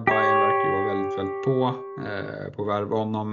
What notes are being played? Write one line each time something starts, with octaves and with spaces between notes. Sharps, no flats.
G4 C#5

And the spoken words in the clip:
Bayern verkar ju vara väldigt, väldigt på eh, på att värva honom.